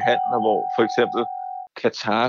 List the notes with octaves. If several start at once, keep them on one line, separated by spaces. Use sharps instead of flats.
F#5 G5